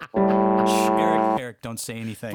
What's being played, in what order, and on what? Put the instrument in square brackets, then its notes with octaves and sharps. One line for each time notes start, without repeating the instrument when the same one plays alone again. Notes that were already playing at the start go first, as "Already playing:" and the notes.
[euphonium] A2 [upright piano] G3